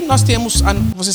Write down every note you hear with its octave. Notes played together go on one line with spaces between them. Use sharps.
G#2
D4
C#2
E2 A2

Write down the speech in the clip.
nós temos, a, vocês